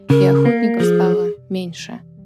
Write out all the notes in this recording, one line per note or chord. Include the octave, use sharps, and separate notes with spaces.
C#3 A#4
A#3
F3 G#4